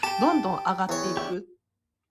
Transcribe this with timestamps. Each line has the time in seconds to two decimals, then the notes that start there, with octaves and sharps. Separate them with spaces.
0.03 G4 G5 A5
0.89 E2 C#5
1.17 D4 E4 G4